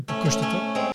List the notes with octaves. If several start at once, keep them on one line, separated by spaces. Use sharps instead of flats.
A3 C#4
A3 C#4
A3 C#4
G#3 C4